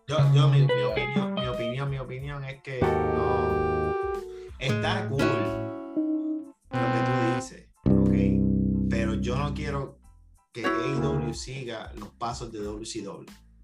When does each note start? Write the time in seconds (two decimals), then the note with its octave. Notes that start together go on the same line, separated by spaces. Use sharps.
0.18 C#3
0.69 B4
0.97 G#4
1.16 G3
1.37 D#5
2.81 D#2 G#2 D#3 F#4 G4 A4 A#4
4.69 A2 G#3
5.19 C#4 E4 F#4
5.97 D#4
6.73 B2 C4
7.86 C2 G2
10.64 E4 F#4 C#5
10.95 D2 A#3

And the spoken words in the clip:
Yo, yo mi, mi, opinión, mi opinión, mi opinión es que no, Está cool lo que tú dices, ok, pero yo no quiero que AEW siga los pasos de WCW.